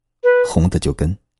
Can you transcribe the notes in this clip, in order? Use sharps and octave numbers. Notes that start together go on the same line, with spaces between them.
B4